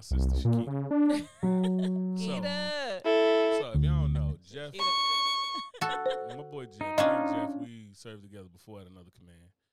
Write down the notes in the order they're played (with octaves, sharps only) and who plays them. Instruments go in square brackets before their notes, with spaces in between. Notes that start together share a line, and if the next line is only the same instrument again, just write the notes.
[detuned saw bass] C2
A#2
C#3
D4
[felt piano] F#3
[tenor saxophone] E4 [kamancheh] A4
[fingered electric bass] D2
[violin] C#6
[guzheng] F#4 A4
[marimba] C5
[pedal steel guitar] D#4
[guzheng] C#4 D4 F4 [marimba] D#5